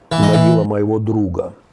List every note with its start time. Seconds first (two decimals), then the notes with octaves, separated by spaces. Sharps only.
0.12 E3
0.23 D#5
0.33 E3